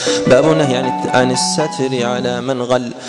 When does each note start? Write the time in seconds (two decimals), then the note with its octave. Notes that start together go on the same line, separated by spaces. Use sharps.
0.07 D4 B4 D5
0.25 D4 B4 D5
0.44 D4 C#5 E5
0.64 F#3 D5 F#5
0.83 D4 F#5 A5
1.02 B3
1.08 F#5 A5
1.21 F#3
1.34 F#5 A5
1.40 F#3
1.59 F#2 G#5 B5
1.78 C#3
1.98 G#3
2.16 F#2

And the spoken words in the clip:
باب النهي عن عن الستر على من غل.